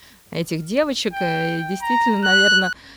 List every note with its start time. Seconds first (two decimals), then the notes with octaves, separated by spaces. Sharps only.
1.13 G5
1.82 A#5
2.24 F#6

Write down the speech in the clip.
этих девочек. И действительно, наверное,